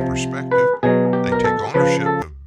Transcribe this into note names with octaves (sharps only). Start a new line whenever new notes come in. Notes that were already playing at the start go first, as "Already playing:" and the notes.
Already playing: C3 F3
B4
B2 F#3 G#4
G4
A#4
A4
C#3 F3 B4
A4